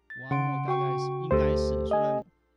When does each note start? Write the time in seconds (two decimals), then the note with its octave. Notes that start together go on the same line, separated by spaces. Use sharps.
0.10 A6
0.31 C#3 F#5 C6 D7
0.68 F#4 G5 C#6
1.31 D2 A3 G4 A4 C5
1.91 D#5 G#5